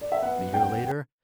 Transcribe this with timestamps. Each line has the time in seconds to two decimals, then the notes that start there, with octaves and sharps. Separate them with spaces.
0.01 D5
0.12 E5
0.22 B3 F#5
0.38 F#2
0.54 B3 G5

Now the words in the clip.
A year later,